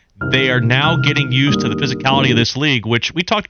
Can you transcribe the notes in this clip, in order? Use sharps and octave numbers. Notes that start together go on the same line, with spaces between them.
C2 C3 D#3 F6
C2 C3 D#3 F6
G2 D#3 G3 A#3 D#6
G2 D#3 G3 A#3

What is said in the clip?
they are now getting used to the physicality of this league, which we talk to